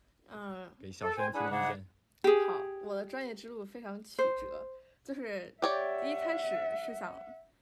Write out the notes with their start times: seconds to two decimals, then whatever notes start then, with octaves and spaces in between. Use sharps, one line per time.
1.02 A4
1.18 C5 G5 G#5
1.34 D4 E4 G#4 B4 F#5 G#5
1.50 G#2 C#3 G#3 D4 G#4 F#5
2.24 G4 G#4
4.19 C5
5.62 G4 C#5 D5 E5 F#5